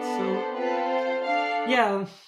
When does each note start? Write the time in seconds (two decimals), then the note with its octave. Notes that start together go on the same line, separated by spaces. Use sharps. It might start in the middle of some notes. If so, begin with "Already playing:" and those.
Already playing: B3 D4 A4
0.21 C5
0.55 C4 F4 A4 B4
0.90 C5
1.24 D4 A4 F5